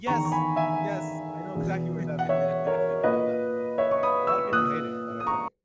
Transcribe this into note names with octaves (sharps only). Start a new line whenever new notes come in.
E2 D#3 A#5 C#6
C#6
G#5 B5
E5 G#5
E2 B2
F#5
C#5 E5
A#4 C#5
A#2 B4 D#5
C#5 E5
C#6
B5 D#6
C#6 E6
A#2 D#6 F#6
D#6
A#5 C#6